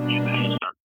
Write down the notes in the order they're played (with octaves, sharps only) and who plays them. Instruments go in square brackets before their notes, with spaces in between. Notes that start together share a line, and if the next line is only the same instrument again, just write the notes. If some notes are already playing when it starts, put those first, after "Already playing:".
Already playing: [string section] B2 G3 A#3 D4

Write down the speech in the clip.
you kind of start